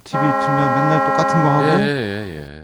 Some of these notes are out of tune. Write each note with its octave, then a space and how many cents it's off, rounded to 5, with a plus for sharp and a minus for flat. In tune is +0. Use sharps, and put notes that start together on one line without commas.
G#3 +5 C#4 -40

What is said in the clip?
TV 틀면 맨날 똑같은 거 하고 예, 예, 예.